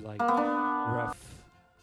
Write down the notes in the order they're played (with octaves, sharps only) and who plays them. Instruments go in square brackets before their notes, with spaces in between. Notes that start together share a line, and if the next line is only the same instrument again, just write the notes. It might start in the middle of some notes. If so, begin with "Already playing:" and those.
[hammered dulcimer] A#3
B3
D4